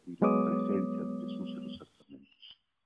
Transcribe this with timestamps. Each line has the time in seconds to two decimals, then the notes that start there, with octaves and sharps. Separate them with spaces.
0.22 F#3 G#3 B3 C#5 D6 D#6